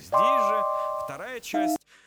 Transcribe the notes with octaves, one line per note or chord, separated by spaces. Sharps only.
D5 D#5 G5 C6 D6
D#4 E5 F5